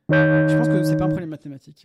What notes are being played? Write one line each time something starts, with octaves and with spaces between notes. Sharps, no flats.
D#3 D#4 C#5 G6